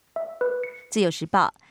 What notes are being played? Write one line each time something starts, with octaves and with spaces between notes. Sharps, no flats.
E5
B4
C#7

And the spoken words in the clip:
自由时报，